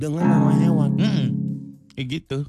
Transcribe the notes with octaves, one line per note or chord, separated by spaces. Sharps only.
F2 G#2 C#3